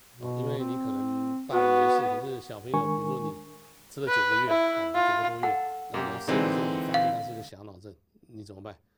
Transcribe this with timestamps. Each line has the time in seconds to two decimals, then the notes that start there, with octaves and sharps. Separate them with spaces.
0.16 B2
0.59 C4
1.53 B3 F#4
2.73 D#3 G#3 D4 A#4 G#5 C#6
4.08 B4
4.48 E4
4.95 F4
5.43 A4 F#5
5.94 F#2 A#3 G4
6.28 D3 E3 G#3 C4 D#4
6.94 F5